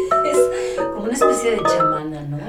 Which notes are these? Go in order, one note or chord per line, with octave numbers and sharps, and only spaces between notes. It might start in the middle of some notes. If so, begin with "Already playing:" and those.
Already playing: F#4
E5 E6
F#4 B4
E4 A4 C#5
D4 F#4 A#4 D#5 D#6
D6
E4 A4 C5 D#5 D#6
E6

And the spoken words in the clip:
es como una especie de chamana, ¿no?